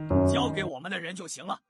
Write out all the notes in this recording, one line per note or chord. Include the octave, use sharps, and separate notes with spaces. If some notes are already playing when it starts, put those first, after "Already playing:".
Already playing: D#3
F#2